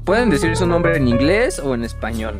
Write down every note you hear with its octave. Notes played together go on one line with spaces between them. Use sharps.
G3 A4
G3 G#4
A#2 A4
A#4
A#3 C5
C#3 D5
F#2
C#5